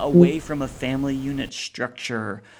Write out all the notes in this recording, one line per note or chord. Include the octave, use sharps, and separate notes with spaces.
F3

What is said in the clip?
away from a family unit structure.